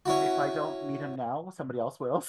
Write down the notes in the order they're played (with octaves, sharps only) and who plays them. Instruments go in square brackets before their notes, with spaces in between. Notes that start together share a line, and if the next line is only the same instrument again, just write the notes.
[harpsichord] C#4 E4 F#4